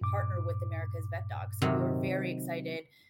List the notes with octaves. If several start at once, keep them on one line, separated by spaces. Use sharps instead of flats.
G2 A#2 D6
C3 D#3 F#3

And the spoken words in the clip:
partner with America's Vet Dog. So we were very excited